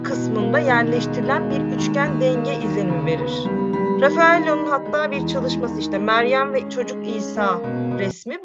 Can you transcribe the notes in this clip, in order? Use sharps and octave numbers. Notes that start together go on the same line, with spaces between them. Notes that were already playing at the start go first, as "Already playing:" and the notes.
Already playing: B2 E3
B2
A#3
D#2
G#3
G#3
D#2
D#2
D#2
A#3
D#2
C#3
B3
G3
G3
D#3
D#3
D#4
G#3
E2
E2
D#3
G#3
G#4
C#4
G#3
C#4
A#3
B2
B2